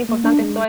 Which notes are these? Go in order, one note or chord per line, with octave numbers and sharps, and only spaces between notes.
A#3
D4
G#3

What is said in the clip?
importantes todas